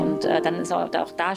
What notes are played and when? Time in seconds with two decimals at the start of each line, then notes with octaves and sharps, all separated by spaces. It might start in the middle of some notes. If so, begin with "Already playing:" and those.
Already playing: D#4 G4
0.23 F4 A4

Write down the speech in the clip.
und äh, dann ist auch, auch, da